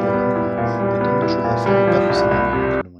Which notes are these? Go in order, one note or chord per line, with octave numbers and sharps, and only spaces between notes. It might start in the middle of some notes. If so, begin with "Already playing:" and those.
Already playing: A#2 G3 B3 E4
B3
E4
A#2
G3
B3
E4
A#2
G3
F3
C2
C2
C3